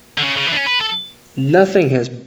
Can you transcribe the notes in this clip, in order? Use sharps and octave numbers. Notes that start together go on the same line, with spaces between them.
D3
C#3
C#3
E3
D4
C#4
B4
A4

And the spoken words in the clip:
Nothing has,